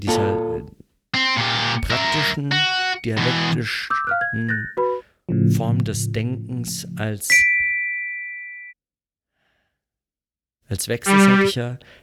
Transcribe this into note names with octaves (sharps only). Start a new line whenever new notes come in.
A#2 F4 A4
C4
A#2 G4
A#4 E5
F#4
B2 E3
D6 E6 G6
F5 F6 F#6
G#6
F#6 G6 A6 A#6
F#4 B4 B5
A2 C#3 F3
B6 D7
G3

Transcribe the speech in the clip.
dieser äh, praktischen, dialektischen Form des Denkens als, als wechselseitiger,